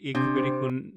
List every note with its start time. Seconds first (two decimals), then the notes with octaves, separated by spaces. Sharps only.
0.15 C3 D4
0.36 G4 C5